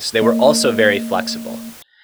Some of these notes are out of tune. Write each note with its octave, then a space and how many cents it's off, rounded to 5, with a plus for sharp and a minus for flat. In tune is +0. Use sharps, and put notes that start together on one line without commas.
A#3 -35 D#5 +0